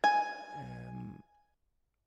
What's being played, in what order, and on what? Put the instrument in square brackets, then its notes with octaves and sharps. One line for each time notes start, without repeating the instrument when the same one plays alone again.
[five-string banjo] G#5